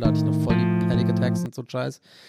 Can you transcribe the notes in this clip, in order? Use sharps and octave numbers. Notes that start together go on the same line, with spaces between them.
A2 D#3
A2 F3
A2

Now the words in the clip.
da hatte ich noch voll die Panic Attacks und so Scheiß.